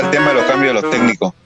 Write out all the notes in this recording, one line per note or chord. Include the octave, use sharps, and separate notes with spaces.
F#2 C#3 F#3
D#4 F#4 C#5
B3 D#4 E4 A#4 C#5
F#4
D#3
D3 F3 G3 A3 E4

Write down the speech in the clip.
el tema de los cambios de los técnicos.